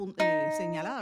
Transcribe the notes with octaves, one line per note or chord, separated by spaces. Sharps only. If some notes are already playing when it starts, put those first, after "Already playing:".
D#4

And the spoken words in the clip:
eh, señalada,